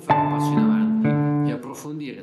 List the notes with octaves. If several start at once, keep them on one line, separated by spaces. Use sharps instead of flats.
D3 A5
A3
D3